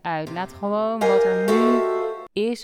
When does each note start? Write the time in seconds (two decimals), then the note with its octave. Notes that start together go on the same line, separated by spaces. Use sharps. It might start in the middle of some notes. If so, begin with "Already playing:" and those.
0.27 C3
1.01 G4 A#4 C5 D#5 F5 G#5
1.48 F#4 G4 A4 C5 E5 F5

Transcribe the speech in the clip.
uit. Laat gewoon wat er nu is,